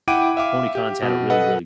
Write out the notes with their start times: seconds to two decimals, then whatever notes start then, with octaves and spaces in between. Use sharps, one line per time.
0.08 E4 F#5 G5 D6 D7 D#7
0.37 E5 F5 D6
0.75 G4
1.02 B2
1.30 A4 B4 D#5 F#5